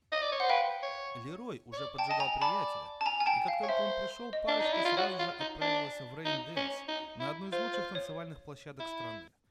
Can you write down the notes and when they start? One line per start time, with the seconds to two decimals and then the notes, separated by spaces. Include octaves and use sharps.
0.12 D#5
0.22 D5
0.32 C#5
0.40 C5 F#5
0.49 B4 F5 G5
0.82 C#5
1.73 C#5
1.77 D5
1.98 G5 A5
2.09 D#5 A5
2.20 G#5 A#5
2.41 D5 A5 B5
3.01 A5
3.06 G#5 A#5
3.20 G#5
3.26 G5 A5
3.48 F5
3.63 C#5
3.69 C5 E5
4.33 D#5
4.48 D4
4.60 D#4 D5
4.73 E4
4.85 F4
4.97 F#4 C#5
5.19 F4
5.40 D#4
5.61 D4
6.25 D#4
6.56 C#4
6.88 D#4
7.20 E4
7.52 F4 C5
7.74 C5
7.95 C#5
8.80 E4